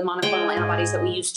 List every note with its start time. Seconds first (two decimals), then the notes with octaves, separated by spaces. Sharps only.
0.22 G#3 D#5 G5 G#5
0.57 G#2